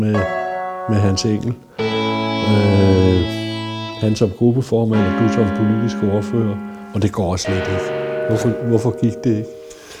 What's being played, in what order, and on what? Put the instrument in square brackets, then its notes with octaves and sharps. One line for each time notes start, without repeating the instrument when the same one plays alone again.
[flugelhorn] F#3 [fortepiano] C#5 E5
[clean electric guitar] A2 [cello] C#4 [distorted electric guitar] E4 [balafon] A4
[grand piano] G3 C#4 F4 [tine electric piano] G#3
[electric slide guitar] F#4 G4 A#4 D#5